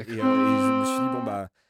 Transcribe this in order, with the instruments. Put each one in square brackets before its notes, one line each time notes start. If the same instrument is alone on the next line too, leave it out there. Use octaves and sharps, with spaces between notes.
[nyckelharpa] C4